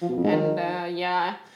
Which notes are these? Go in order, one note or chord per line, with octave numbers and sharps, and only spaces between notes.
F3
B2
F2
G#2
D#3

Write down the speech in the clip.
and uh, yeah.